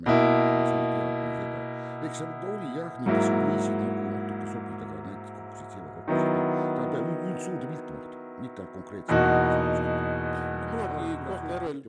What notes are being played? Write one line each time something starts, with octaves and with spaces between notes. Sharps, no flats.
B2 A#3 E4
G#2 F#3 A#3 E4
D#3 F#3 B3 E4
E2 B2 A#3 D#4 F#4